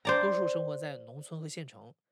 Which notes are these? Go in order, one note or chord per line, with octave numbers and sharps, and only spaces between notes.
C5 D5 A#5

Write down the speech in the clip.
多数生活在农村和县城，